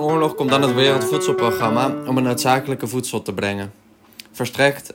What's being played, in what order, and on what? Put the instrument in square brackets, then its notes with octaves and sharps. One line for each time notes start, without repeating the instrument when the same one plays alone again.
[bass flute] E4
[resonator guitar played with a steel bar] E3 [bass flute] F#4
[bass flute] A4
[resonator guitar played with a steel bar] A2 A3 [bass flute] A4
[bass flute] F#4
[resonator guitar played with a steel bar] B2 B3
A2 A3
F#3
F#3
E3
[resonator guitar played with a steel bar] D3 [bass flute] D4